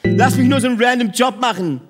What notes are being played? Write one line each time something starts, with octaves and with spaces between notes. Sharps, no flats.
A2 F3 G3 B6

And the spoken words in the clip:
Lass mich nur so einen random Job machen.